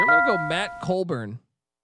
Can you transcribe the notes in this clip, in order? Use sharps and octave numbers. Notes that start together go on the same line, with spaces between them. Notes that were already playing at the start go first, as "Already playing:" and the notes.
Already playing: B5 B6
F5 F6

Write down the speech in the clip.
I'm gonna go Matt Colburn,